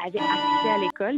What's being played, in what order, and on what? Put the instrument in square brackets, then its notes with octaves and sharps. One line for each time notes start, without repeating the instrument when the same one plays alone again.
[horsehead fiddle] D4 B5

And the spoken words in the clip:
avaient accès à l'école.